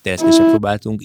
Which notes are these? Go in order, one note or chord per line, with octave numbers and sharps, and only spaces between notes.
E4